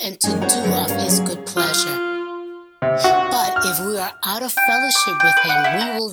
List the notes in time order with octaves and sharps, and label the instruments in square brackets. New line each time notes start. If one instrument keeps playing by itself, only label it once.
[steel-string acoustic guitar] F#2 G#3 C#4 D#4 G#5
B3 C5 C#5 F#5 A#5
F#2 D3 F#3 E4 B4 F#5
G2 G3 C#4 F5 A#5
F#3 G#4
[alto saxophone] F4
[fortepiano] C3
F#4
F6
[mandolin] G5
D6
G5
B4
F#5
E4
A#5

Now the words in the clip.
and to do of his good pleasure. But if we are out of fellowship with him, we will